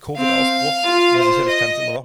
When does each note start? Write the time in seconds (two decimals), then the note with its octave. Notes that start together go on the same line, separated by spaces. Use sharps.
0.18 C4 F5
0.83 F4
1.16 C5
1.49 D#5